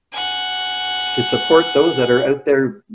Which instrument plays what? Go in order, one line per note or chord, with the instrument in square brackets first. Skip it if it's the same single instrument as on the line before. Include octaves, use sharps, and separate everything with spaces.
[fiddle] F#5 G#5